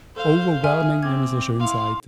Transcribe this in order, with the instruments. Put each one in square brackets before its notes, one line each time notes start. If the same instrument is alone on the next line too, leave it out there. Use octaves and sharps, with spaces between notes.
[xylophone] A4 [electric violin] C5 F5
[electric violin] G#4 [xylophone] E5 G#5 F6
[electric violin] C4 [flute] D6 [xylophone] G#6
[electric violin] E4 F5 [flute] C6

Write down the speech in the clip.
overwhelming, wie man so schön sagt.